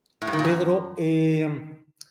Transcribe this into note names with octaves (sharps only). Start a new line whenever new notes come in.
A2
G2
D#3
A#2
F#2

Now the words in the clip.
Pedro, eh,